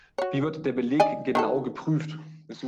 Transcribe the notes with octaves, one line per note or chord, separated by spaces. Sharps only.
F#4 C#5
D5 D#5 G#5
D#3 F#3 A4